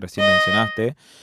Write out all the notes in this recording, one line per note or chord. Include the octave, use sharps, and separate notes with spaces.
D#5